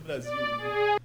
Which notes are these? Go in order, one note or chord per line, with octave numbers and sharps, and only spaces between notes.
D5
G#4